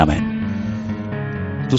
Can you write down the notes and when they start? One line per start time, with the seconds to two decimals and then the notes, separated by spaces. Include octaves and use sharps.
0.18 D3 A3
0.42 G2
0.65 G#2
0.89 G#2
1.11 C#3 G#3
1.35 F#2
1.59 D3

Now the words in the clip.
amén? Tú